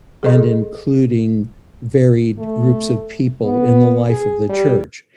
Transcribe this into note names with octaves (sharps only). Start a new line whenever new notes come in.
G#4 A4 D#5
A3
B3
G#4
G3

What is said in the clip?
and including varied groups of people in the life of the church.